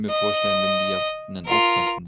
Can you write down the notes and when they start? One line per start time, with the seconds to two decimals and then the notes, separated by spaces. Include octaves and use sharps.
0.10 D#5
1.46 F4 A#4